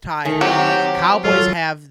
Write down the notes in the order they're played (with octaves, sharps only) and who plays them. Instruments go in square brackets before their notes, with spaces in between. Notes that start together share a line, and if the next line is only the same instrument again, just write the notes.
[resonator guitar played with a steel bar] D#3 A3 [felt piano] G#5
[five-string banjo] F#3 [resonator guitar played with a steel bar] C4 [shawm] G4
[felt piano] F#3 A4 C#5 [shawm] F4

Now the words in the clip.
tied. Cowboys have